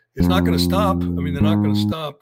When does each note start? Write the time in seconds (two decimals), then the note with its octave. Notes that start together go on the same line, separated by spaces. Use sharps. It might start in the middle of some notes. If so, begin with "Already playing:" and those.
0.20 F2
1.40 G#2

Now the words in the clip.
It's not going to stop. I mean, they're not going to stop.